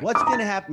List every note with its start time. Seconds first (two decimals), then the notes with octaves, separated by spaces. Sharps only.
0.15 D6
0.21 D#6
0.27 A#5
0.33 A6